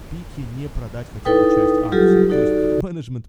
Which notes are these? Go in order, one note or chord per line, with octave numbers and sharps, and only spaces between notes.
D#4 E4 A4 B4 G5 D#6
F#3 G3 F4 G4 A4
D#4 F#4 A4 D5